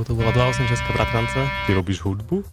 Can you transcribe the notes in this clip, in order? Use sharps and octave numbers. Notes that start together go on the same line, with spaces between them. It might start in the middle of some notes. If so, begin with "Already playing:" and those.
B1 B2 G3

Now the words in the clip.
To bola 286 Bratranca. Ty robíš hudbu?